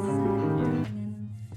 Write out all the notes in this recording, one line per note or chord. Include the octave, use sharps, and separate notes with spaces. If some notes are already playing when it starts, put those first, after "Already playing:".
Already playing: G3 G#3
C#3
G3
D#3
B3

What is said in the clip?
sayang itu Iya. dengan